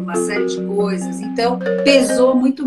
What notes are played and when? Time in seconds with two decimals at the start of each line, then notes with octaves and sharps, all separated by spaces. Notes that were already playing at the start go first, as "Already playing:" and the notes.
Already playing: F#3
0.14 C4 F4 A4
0.36 C4 F#4 A#4
0.57 F#3
0.79 F#3
1.01 C4
1.23 C4
1.44 F#3
1.61 C5
1.66 F#3 A#4 C#5
1.78 C#5
1.88 C4 C5 D#5
2.09 C4 C5 D#5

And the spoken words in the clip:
uma série de coisas. Então, pesou muito